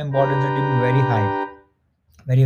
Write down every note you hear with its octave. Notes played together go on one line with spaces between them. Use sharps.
D4 G4 B4 G5 A#5